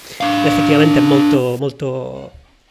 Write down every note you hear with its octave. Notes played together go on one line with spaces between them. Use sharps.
D4 F5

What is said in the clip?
effettivamente è molto, molto